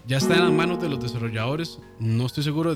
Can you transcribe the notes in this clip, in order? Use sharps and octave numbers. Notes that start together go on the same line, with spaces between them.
G#3 A#3 F#4 A4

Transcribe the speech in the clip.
ya está en las manos de los desarrolladores. No estoy seguro